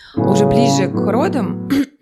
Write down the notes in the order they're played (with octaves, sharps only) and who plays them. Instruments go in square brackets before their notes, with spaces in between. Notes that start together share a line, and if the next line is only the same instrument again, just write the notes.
[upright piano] A2 F#3 B3 [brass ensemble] C#3
[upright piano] A2 F#3 B3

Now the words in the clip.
уже ближе к родам,